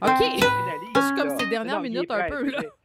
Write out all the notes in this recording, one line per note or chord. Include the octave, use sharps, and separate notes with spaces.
C4
B4
C#4
D#5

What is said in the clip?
OK. je suis comme ces dernières minutes un peu, là.